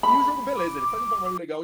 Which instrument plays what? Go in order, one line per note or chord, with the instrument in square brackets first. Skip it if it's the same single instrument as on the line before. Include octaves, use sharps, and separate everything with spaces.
[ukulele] B5
[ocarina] D6